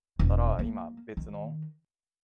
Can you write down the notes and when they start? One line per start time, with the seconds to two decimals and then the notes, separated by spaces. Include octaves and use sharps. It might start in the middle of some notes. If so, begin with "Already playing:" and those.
0.19 E1
0.59 A#3
1.17 D#3